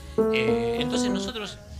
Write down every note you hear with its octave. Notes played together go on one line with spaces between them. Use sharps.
A3
A#3
B3
B3
G3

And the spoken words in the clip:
Eh, entonces, nosotros,